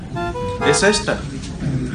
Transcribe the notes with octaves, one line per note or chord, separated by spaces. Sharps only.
F4 A5
B4
G4 A4 B4 F5 G#5 D#6
A#5 D#6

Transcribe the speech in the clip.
Es esta.